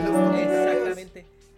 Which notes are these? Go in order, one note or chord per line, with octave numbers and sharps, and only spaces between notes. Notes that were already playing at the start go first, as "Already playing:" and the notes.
Already playing: E3
F#3 D4
F#4